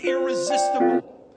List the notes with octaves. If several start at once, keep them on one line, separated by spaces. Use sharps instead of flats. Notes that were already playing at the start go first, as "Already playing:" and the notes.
F4 C5
D5 G5
B3 C4 F4 A4 F5